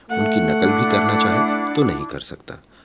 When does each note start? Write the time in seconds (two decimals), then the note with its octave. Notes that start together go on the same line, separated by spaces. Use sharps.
0.11 A3 F#5
0.60 D4 E4 D6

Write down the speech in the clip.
उनकी नकल भी करना चाहे तो नहीं कर सकता।